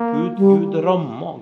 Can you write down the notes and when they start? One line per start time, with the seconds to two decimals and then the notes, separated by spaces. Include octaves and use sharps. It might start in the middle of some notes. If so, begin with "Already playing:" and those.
Already playing: A#3
0.37 G3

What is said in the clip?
Gud, Gud ramma.